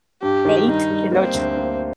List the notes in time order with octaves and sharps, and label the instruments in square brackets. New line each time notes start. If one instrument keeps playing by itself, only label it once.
[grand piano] G2 [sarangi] G4
[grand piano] D#3
[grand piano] G3 [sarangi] D#4
[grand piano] G3
[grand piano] A#3 [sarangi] C4
[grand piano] D2
A#3